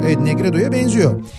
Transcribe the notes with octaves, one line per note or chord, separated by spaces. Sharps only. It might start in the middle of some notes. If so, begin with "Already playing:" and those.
Already playing: A#2 F#3 B3 D#4
A2 F3 A#3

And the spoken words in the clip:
Evet Negredo'ya benziyor.